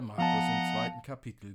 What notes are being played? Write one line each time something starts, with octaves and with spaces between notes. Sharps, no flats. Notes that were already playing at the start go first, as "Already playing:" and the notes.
F3 B3 D#5 F5 F#5 A5 A#5